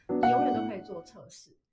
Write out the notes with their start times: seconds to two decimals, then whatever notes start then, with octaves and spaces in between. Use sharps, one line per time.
0.09 F#3 B3 D4
0.23 B2 F#5
0.38 F#3 B3 D4
0.53 A2